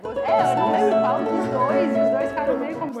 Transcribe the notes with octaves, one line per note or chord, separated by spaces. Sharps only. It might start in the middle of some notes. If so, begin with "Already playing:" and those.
B4
C#5
E5
B2 F#5
A5
A3 C#4
F#5
B2 E5
C#5
A3 C#4
A4
B2
C#5
A3 C#4
B2 E5
A3 C#4 C#5
E2
C#3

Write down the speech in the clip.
Você- É, eu não lembro qual dos dois, e os dois ficaram meio como se